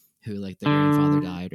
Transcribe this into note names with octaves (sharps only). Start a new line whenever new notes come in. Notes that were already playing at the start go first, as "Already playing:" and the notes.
D3